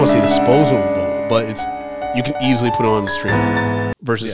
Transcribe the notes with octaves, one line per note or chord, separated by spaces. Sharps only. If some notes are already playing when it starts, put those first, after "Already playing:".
Already playing: C#3 G#3 D4
E5
E5
F#5
F#5
F#5
F#5
F#5
G#5
A5
B5
G#6
G#2 E3 B3 A6
A6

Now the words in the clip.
want to say disposable, but it's you can easily put it on the streamer versus